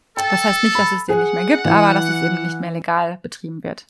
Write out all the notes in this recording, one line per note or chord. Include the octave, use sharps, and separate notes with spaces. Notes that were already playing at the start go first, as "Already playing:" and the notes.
A4 G5
B5
G#4 F#5
E3